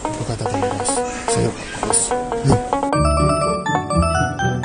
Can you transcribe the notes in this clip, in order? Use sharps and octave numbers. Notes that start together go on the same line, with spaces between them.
D#4
B3
C#4
B3
C#4
B3
C#4
B3
A#3
G#3
A#3
B3
A#3
B3
C#4
C#4
D#4
F#4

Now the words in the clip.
向かいたいと思います。それでは、どうぞ。うん